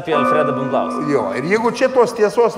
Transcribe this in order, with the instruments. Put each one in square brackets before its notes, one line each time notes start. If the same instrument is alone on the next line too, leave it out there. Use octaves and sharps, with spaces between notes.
[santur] B3 B4 C5 D5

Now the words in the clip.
apie Alfredą Bumblauską. Jo, ir jeigu čia tos tiesos